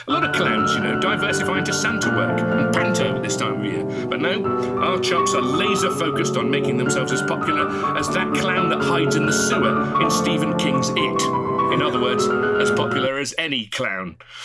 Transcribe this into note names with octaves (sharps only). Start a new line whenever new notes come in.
D3 E6
F#6
F#3 A3 F6
E6
D3 E6
F6
F#3 A3 F#6
F6
D3 F6
F6
G3 F#6
F6
D3 F#6
F6
G3
F6
A#2 F#6
F3 A3
A#2 F6
F3 A3
C3
D#3 G3
C3
D#3 G3
B2
G3
B2 E6
G3
D6
B2
D6
G3 C#6
B2 D6
D#6
G3 D#6
E6
C#3
F#3 A3
C#3
F#3 A3
D3 F6
G3 F#6
D3
D#6
E6
G3 D6
D3 C#6
F#3 A3 D6
D3 D#6
F#3 A3 E6
C#3 F6
F#3 A3
F6
C#3 F#6
F6
F#3 A3 D#6
D6
D3 D6
C#6
F3 A3 D6
D3
F3 A3
C3 C#6
E3 G3 C6
C#6
C3 C6
B5
E3 G3 C6
C#6
B2 D6
G#3 D#6
B2 E6
F6
G#3 F#6
F6
A#2 F6
F#3 E6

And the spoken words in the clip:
A lot of clowns, you know, diversifying to Santa work and panto this time of year. But no, our chumps are laser focused on making themselves as popular as that clown that hides in the sewer in Stephen King's It. In other words, as popular as any clown.